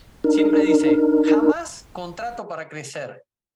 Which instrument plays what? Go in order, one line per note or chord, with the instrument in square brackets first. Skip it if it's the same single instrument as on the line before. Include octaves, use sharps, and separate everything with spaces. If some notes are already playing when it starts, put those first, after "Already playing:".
[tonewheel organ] D4 D#4 A#4